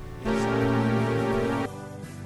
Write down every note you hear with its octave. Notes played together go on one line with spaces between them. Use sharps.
A#2 A3 C#4 G4 A#4